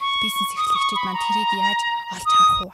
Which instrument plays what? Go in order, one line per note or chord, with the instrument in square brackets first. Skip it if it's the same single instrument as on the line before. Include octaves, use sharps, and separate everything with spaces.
[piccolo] C#6
D#6
D#6
C#6
B5
A#5
D#6